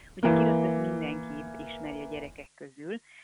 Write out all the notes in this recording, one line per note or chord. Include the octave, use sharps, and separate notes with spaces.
E3 A#3